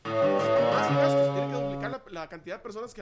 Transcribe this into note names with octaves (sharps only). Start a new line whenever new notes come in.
A2
G2
A2
A#2
G#2
C#3